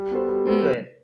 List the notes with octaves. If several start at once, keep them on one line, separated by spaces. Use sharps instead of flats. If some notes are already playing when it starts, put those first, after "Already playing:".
Already playing: G3
B3 F#4 A4 C5
G3
B3 F#4 A4 C5